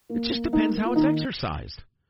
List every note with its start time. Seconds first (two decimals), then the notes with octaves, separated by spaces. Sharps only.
0.10 A#3
0.31 A#3
0.53 A#3 D#4
0.74 A#3
0.85 F4
0.96 D#3 D#4